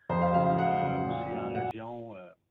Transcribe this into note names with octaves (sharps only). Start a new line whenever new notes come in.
F2 C5
F5
C#3 F#3 F5
F5
F2 F#5
C#3 F#3
A#2
F#3
A#2 F#5